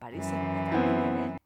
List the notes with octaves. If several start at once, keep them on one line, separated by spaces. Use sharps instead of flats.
F#2 E3
B3 C4 E4